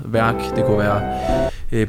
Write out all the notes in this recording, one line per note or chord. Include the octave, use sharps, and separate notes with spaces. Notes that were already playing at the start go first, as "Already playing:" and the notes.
C2 B4
G4
A4
C3 F#3 C5
D#5
C2 F#5
E5
C3 F#3 F#5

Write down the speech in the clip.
værk. Det kunne være øh,